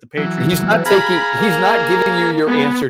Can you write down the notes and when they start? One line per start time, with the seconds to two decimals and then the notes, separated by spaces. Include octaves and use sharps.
0.17 E3 F#3
0.86 G#4 F5 A#5 B5
1.39 A#3
2.47 G#3 B3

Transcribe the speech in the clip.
the Patriots. He's not taking. He's not giving you your answer